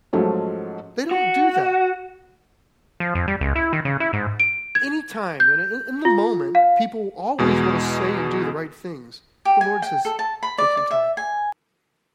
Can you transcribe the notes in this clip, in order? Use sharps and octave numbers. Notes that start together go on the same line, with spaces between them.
G#2 F3 F#3 G#3 A3 C#4
F#4
F3
F2
G3
C#2
E4
D#3
C#3
E4
G#2
D7
G#6
G6
F4
F5
E2 B2 G#3
G4
G#5
G5
A4
A5
B5
D5
D5
E5
G#5